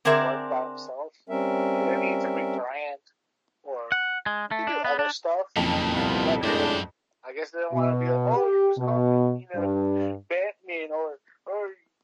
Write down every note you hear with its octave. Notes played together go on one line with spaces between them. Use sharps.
D3 C4 D4 G#4 A#4 E5
G3 C4 C#4 A#4 E5
F#5
G#3
A3
D4
B3
D4
F#1 F2 A#2 D#3
C2 B3 F4
F#2 A2 G#3 D4 C5
B2
G4
B2
G2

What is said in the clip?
work by himself. You didn't need to bring Durant, or you could do other stuff. But hey, I guess they don't want to be like, oh, you're just copying, you know, Batman, or or